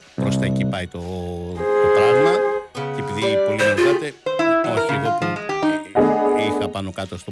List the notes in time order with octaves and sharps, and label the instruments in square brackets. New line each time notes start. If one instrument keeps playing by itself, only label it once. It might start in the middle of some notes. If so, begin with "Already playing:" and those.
[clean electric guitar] C2
[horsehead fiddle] G#4 C5
[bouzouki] C#3 B3
G3 D4 D5
[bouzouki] C#3 E3 [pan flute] C5
[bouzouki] A3 G4 G#4 [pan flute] F4
[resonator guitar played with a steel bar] C5
E4
F#3
A#4
C#3
F4
F3
G#3
G4
D#4
[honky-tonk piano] A3 B3 D4 G#4 D#5 F#5